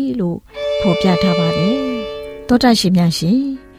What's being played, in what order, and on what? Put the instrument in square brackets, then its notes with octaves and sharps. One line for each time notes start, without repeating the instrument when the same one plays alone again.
[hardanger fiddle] A4 D5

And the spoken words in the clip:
လို့ဖော်ပြထားပါတယ်တောတရှိများရှင်